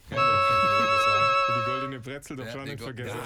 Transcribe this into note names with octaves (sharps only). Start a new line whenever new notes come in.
C#5 E6